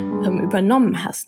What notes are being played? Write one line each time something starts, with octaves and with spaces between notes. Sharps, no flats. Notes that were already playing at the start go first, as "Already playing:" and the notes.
Already playing: G2 G3
G#3